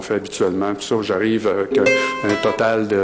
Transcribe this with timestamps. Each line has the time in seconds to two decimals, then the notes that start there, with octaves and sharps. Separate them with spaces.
1.71 C4 G4 G#4
1.86 C5
2.29 E4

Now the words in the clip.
fait habituellement. Tout ça, j'arrive avec un, total